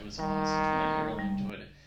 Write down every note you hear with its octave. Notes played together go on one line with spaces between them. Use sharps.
D#3 G3
G3